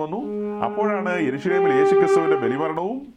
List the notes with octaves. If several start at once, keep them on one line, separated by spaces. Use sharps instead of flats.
G#3
G4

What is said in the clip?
വന്നു. അപ്പോഴാണ് യെരുഷലേമിൽ യേശുക്രിസ്തുവിന്റെ ബലിമരണവും